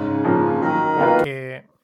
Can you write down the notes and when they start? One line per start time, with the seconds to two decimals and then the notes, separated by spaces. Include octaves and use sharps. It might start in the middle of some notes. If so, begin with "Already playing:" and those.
Already playing: G#2 C#3
0.25 F3 A#3 C#4
0.61 D#3 F#3
0.99 A#3 F4 B4